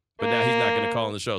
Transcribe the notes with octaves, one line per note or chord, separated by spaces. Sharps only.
A#3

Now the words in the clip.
but now he's not going to call on the show.